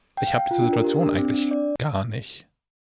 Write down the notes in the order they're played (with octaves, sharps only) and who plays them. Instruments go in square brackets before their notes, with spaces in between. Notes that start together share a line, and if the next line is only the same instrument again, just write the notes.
[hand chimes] G5
F5
G5
F4
D4
A#4
G4
D4
C4
D4
D5